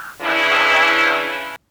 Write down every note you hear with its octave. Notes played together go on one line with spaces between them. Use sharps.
C#3 E3 D4 E4